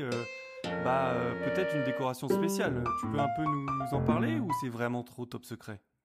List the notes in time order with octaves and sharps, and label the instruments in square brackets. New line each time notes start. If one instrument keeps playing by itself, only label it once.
[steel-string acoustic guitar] C5
[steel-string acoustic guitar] F2 [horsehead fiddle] C#4 A#4
[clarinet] D5
[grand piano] G3
E1
D6
A2
F5
C#6
D6
F5
F1
A#2
B5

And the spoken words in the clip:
Euh, bah, peut-être une décoration spéciale. Tu peux un peu nous en parler ou c'est vraiment trop top secret?